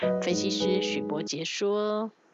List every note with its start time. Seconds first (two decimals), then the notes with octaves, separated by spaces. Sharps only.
0.02 F#3 B4 D#5
0.31 G#2
0.60 F#3 G#4 B4
0.90 G#2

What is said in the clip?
分析师许博杰说。